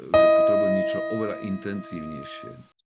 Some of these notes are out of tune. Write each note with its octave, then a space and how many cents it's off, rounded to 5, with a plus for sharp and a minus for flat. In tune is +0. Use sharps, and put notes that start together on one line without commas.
E4 +0 D#5 +0